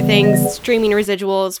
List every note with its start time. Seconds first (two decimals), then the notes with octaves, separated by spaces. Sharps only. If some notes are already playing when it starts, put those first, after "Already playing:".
Already playing: C#3 E3 G3 B3
0.24 D#5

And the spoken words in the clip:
things, streaming residuals,